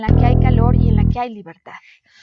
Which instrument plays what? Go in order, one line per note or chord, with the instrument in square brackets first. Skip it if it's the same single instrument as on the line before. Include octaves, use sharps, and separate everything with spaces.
[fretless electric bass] E1